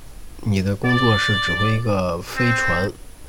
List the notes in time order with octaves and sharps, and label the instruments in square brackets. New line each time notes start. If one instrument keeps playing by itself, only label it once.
[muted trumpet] D5
C4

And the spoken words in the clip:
你的工作是指挥一个飞船，